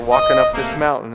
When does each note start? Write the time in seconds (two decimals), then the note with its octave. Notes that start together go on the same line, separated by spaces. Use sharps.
0.12 D#5
0.54 C3 A3 A#3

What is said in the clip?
walking up this mountain